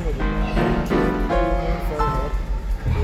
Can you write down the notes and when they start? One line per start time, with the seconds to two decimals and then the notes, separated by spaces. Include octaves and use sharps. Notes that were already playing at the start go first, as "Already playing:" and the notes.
0.20 G#2 D#3
0.56 D2 A#2 D#3 F3 A3
0.90 F3 G3 A3 B3 D4 F#4
1.29 E3 F4 C5 C#5
1.99 A5 C6 E6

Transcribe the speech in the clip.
oder mit meinen Klienten, die ich in dem Fall habe.